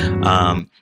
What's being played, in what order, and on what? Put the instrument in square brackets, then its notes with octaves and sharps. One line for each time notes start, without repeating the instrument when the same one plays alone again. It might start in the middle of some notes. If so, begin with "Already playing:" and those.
Already playing: [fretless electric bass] E2 G2 [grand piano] C#3 F#3 C#4 F#4
[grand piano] C#3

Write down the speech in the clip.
Um,